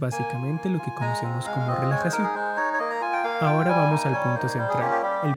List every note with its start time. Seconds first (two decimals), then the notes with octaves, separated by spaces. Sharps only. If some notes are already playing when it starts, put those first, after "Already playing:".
0.12 A#3 G#5
0.34 F4
0.56 A#3
0.78 F4
1.00 G#3 A#5
1.23 C4 F4
1.46 G#3 F5
1.60 F5
1.68 C4 F4 D#5
1.90 G#3 C#5
2.01 C5
2.12 D#4 A#4
2.23 G#4
2.34 G#3 C5
2.57 D#4 C#5
2.73 C#5
2.79 A#3 D#5
2.90 A#5
3.02 F4 G#5
3.13 G5
3.24 A#3 F5
3.46 F4 G5
3.69 G3 G#5
3.90 A#3 D#4
4.13 G3 C#5
4.35 A#3 D#4 C5
4.58 G3 C5
4.69 G#4
4.80 A#3 C#4 F4 G4
4.91 G4
5.02 G3 G4